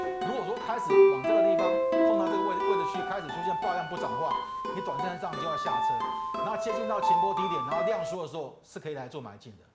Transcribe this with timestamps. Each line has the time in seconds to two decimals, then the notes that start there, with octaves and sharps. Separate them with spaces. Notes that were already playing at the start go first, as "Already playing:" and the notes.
Already playing: F#4 C5
0.21 F#5
0.57 B5
0.90 G4
1.24 E4
1.59 C5
1.92 E4
2.27 B4
2.60 G4
2.94 F#5
3.29 A5
3.62 F#5
3.97 B4
4.31 C6
4.65 B4
4.99 F#5
5.33 D5
5.66 A5
6.00 C6
6.34 E5
6.69 C5
7.02 A5
7.37 D6
7.71 E5